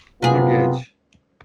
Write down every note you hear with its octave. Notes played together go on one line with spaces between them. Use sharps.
F#1 C3 B3 F4 G#4